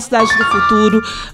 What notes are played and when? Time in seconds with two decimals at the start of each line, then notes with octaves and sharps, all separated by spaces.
0.20 C#6
0.30 A6
0.41 F6
0.51 D6